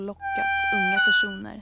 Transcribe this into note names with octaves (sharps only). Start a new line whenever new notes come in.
G5
F#6